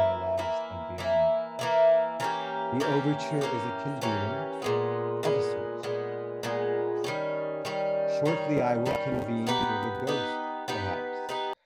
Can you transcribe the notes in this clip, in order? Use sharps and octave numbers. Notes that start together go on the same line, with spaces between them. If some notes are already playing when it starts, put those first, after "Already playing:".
Already playing: E3 A#3 E4
E3 A#3 E4
E3 A#3 E4
E3 A#3 E4
E3 A#3 C#4 G4
E3 A#3 C#4 G4
E3 A#3 C#4 G4
E3 A#3 C#4 G4
A#2 G#3 B3
A#2 G#3 B3
A#2 G#3 B3
A#2 G#3 B3
D#3 G3 C#4
D#3 G3 C#4
D#3 G3 C#4
D#3 G3 C#4
B3 D#4 G4 B4
B3 D#4 G4 B4
B3 D#4 G4 B4
B3 D#4 G4 B4